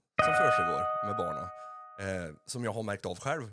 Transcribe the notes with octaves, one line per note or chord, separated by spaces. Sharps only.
D#5 F#5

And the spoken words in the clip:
som försiggår med barnen. Eh, som jag har märkt av själv.